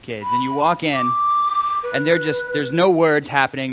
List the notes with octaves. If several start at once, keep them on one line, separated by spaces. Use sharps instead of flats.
B5
D6
B4